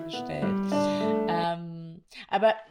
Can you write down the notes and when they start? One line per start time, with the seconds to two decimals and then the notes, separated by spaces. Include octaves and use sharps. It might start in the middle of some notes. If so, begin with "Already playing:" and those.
Already playing: E4
0.13 B3
0.42 G3
0.72 D4
1.00 A3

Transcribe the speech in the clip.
gestellt. Ähm, aber